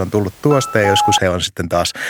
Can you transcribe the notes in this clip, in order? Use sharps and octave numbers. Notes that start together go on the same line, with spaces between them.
E6
G#5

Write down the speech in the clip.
on tullut tuosta ja joskus he on sitten taas